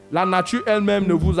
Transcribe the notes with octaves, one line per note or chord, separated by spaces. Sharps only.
D#6
G3
D#2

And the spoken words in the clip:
La nature elle-même ne vous